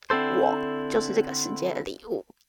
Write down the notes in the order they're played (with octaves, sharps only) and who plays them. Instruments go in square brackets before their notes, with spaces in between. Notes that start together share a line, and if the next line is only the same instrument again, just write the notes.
[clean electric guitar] D3 C4 E4 A4 C5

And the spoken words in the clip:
我就是这个世界的礼物。